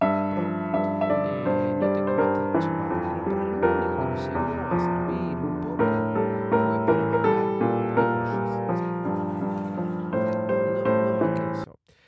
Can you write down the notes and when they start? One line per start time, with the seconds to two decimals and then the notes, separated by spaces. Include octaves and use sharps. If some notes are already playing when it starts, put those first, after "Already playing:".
0.01 G2 E5
0.37 F3
0.73 G2 E5
1.01 E5
1.10 D3 D5
1.45 G2 C5
1.82 G3 D5
2.07 C5
2.18 G2 A#4
2.55 E3
2.90 F2
3.26 G3
3.63 F2 A#4
3.98 C3
4.35 E2
4.71 F3
5.08 E2
5.43 D3
5.79 A2 A#4
6.15 G3 A4
6.51 A2 A#4
6.88 E3 A#4
7.13 A#4
7.24 G3 A4
7.61 A#2
7.97 A#2 A#4
8.32 G3
8.69 F3
9.05 G2
9.41 G2
9.77 F3
10.13 A2 C5
10.49 G3 C5
10.85 A2 C5
11.21 E3